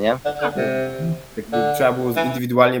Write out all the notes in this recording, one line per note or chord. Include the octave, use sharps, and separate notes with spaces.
D3
D3
C3
D3
E3